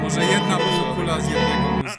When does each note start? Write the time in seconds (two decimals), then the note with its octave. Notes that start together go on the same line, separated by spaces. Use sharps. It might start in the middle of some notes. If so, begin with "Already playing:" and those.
Already playing: D#2 D3 F3 G#3
0.19 A4 B4
0.58 A4 B4
0.96 D2 D3 F#3 A#3
1.34 A4 B4